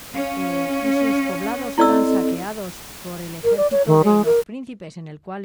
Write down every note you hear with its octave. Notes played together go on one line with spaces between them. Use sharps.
C#4 F5
C4 E4 A4 D5 D#5 E6
A#4
D5
C#5
D#3
G#3
A#4